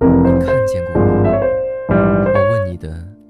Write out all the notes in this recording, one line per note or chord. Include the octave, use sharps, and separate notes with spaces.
F1 F2 C3 E3 A#4
C5
C5
G#1 G2 F3 G#3
E5
C#5
C5
A#1 G#2 E3 G3
C5
C#5